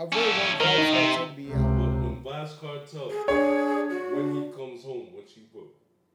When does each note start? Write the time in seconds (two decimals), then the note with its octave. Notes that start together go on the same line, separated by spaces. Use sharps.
0.12 C#4 A4
0.60 D#3 A#4
0.78 D#4
0.92 C3
1.47 C#2 C3
3.10 G#4
3.28 D4 G#4 C#5
3.90 F#4
4.09 D4